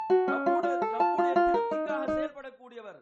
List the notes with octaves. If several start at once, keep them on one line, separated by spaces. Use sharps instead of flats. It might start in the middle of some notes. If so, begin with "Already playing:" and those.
Already playing: A5
F#4
C#4
F4
F4
A4
F4 A5
F4
F4
A#4
D#4
D#4
D#4